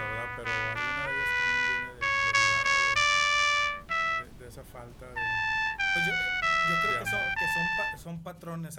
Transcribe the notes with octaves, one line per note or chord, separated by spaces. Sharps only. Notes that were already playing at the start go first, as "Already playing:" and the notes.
Already playing: B3
B3
D4
B4
C#5
C#5
C#5
D5
E5
A5
G5
F#5
E5
G5
A5